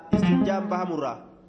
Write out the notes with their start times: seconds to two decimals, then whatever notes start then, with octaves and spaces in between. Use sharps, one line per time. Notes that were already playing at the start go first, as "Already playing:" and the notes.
0.13 G#3
0.22 F3
0.32 C4
0.41 G#3